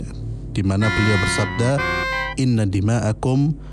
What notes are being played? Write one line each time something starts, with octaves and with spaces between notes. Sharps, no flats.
F#2 F4 B5
F2 F#4 C5 D6
G5 B5